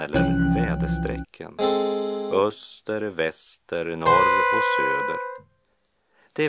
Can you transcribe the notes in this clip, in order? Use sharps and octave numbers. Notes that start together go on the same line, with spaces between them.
C2 E3 F3 C#4 G5 F#6
G#3 C4 A4
B4 C5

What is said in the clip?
eller väderstrecken, öster, väster, norr och söder. Det